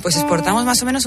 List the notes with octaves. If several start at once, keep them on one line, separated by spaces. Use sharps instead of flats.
D4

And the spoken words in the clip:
pues exportamos más o menos